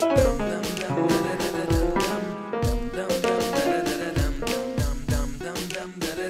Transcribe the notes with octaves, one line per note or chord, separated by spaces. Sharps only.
E4
C#4
C4
A#3
G#3
C#3
E3
F3
G3
F3
E3
E3
F3
G3
G#3
A#3
C4
A#3
A#3
C#4
F4
A#3
C4